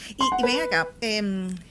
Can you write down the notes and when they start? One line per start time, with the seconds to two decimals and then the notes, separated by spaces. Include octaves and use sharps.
0.21 C6
0.32 F#5
0.43 B4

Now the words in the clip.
Y, ven acá, em,